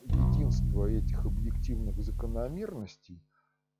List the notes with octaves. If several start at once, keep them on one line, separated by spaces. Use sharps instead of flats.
D#1 B1